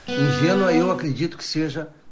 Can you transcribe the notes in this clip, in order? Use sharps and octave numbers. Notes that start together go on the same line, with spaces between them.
B3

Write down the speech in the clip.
ingênua, eu acredito que seja